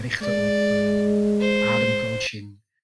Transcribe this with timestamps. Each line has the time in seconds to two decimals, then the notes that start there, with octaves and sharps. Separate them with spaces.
0.22 G#3 D5
1.41 C5